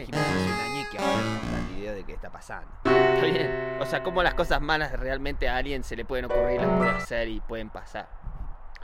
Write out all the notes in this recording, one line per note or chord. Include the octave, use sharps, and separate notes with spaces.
D3 D#3 G#4
F#2
G#4
G3 C#4
A2
A#1
C3 F#4
F#4 B4 D5
C3 F#3 G#3
D6 E6 B6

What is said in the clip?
dijimos hace un año y que ahora ya está el video de qué está pasando. Está bien. O sea, cómo las cosas malas realmente a alguien se le pueden ocurrir, las puede hacer y pueden pasar.